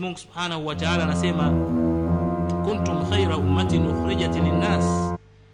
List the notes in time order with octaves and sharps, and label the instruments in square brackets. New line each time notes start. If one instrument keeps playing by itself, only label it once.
[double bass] F2
E2
E2
F2
F2
F#2
F#2
E2
F2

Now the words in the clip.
mungu subhanahu wa taala anasema kuntum khaira ummatin ukhrijat linnas